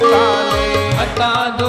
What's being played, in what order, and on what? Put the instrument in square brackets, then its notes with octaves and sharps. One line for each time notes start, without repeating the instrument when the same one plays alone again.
[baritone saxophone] C#4 [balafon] A#4 D6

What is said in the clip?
काले। हटा दो